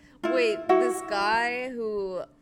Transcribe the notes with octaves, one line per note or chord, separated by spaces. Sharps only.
E4 F4
E4 F#4 F#5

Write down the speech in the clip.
wait! This guy who